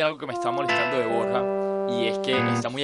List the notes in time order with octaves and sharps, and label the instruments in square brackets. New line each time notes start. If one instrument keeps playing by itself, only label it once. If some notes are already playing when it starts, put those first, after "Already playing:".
[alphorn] F4
[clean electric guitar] B4 E5 A5
[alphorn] G3
[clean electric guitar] A#2 B3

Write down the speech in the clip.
algo que me está molestando de Borja, y es que está muy